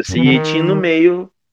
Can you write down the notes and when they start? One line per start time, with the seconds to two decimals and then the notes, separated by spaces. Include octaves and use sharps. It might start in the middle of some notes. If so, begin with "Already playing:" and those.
0.09 F#2
0.16 E3
0.24 D3
0.32 D#3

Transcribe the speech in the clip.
Isso, e tinha no meio,